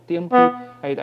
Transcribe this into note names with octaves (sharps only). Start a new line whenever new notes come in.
B3